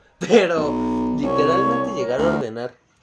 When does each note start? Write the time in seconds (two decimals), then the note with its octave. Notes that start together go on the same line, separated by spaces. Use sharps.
0.57 B1
1.23 C2 C#5
1.97 A#4
2.18 D2 A#4